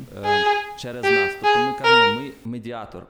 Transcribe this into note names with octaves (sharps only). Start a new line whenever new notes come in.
G#4
G4
G#4
A#4